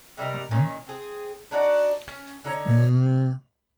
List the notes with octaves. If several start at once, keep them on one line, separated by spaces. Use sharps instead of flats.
C3 G3 D#4 A#4
A#2 D#3 C#4
C4 G#4
D4 D#4 F#4 D5
C#4
D3 D#4 C#5